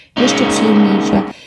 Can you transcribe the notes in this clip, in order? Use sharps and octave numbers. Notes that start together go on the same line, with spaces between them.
G#3 A#3 C#4 D#4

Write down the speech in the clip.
jeszcze przyjemniejsze.